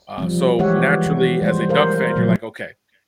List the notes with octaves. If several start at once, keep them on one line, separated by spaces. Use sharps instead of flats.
F3 G3 C4
E3 G#3 G4 C#5 E5 F#5
E3
G3 G#3 C5
A#4 C5 F5
A#2 C#3 F3 F#3 A3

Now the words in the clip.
Uh, so naturally, as a Duck fan, you're like, okay,